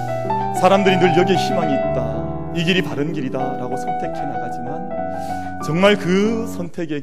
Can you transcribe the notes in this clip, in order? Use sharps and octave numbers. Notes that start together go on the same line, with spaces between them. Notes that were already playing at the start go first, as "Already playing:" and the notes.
Already playing: B2 E4 F#5 G5
E5
G3
A5
G5
G3 F#5
E5
C3 F#5
G5
G3 G5
F#5
A3 E5
F#5
E5
D2
E3
E3
D3
G3
B3 F#5
B3 F#5
F#5
E3 E5
G5
F#5
B3 F#5
F#5
B3 G5
E5
F#2 F#5
G5
F#2 F#5
F#5
F#3 D6
D6
F#2
F#2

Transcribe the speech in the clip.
사람들이 늘 여기에 희망이 있다. 이 길이 바른 길이다. 라고 선택해 나가지만 정말 그 선택의